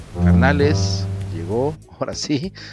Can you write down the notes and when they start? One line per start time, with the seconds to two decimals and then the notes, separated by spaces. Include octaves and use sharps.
0.15 F2
0.60 G2